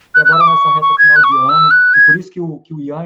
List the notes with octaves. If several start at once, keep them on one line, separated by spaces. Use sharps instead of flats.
F#6
F#6
E6
D6
C#6
C#6
G#6
F#6
C#6
D6
E6
F#6
G#6